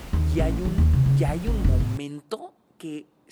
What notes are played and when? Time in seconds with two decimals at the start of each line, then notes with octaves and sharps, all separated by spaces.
0.13 D#2
0.39 A1
0.65 E3
0.78 D#2
0.93 C3
1.06 C#3
1.28 F3
1.47 A1
1.64 E1
1.80 A2